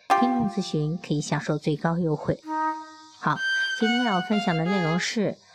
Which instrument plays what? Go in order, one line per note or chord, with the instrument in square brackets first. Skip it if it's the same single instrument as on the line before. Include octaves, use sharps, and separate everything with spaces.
[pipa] F4 G4
[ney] D#4
[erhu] G6
F#5
F5
G#4